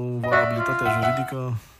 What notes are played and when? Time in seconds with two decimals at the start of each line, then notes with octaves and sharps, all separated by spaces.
0.24 D#5
0.32 F#4 D5 E5
0.58 F4
0.85 E5 F#5
1.03 E5 F#5